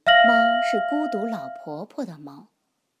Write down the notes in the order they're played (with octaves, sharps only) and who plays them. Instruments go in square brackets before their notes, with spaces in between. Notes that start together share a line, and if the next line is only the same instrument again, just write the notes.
[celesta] E5 F5 F6 A#6 F#7